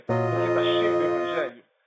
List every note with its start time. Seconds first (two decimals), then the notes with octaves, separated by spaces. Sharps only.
0.09 A#2 F#3 F4 D#5
0.34 F2